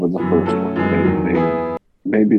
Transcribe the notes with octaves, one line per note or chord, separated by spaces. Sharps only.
F#2 E3 B3
F#3 A3 C#4 F#4 A4
F#2 E3 G#3
E2 D#3 F#3
E3 B3 E4 G#4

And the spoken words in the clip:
with the first one. They they maybe